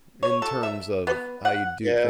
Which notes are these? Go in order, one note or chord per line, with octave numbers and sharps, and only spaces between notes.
C#5
A4
E5
B3
F#5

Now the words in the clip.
in terms of how you do yeah.